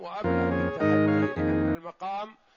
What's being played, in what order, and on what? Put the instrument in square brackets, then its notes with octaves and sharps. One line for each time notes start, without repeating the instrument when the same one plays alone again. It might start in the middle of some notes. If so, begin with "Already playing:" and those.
[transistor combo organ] F2 F3 A#3 C#4 F4 A#4
G#4 C#5
G#2 D#3 G#3 D#4 A#4 D#5
C#5 F5
G#4 C#5
F2 D#3 A#3 D#4 G#4